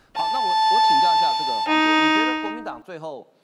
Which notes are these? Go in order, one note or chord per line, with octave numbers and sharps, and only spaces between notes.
A5
D#4